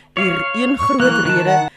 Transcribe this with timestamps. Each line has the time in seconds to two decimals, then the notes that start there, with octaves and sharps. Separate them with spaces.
0.17 C#5 F5
0.79 C#6
1.00 E3 A#3 F#6
1.25 D#3 A5
1.47 F#5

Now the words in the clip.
die een groot rede